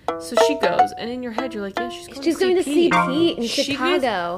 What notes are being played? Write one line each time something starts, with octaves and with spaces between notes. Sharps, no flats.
E3
A#4 E5
F3
F#5
E4
F4
F3 D#4 C5 F5 C#6 D6